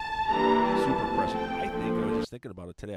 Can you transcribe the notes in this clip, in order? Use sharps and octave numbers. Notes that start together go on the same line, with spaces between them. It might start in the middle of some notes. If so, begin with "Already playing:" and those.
Already playing: A5
E3 G3 A#3 D4 A#5
A5
F3 A3 C4
G5
F3 A#3 D4 A4